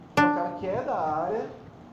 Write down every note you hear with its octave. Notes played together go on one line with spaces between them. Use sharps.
D4